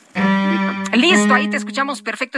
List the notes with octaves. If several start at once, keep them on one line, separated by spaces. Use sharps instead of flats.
G3
G#3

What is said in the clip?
listo. Listo, ahí te escuchamos perfecto.